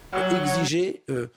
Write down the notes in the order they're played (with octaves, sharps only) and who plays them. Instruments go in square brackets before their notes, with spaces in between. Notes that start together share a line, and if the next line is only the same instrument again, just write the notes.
[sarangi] F#3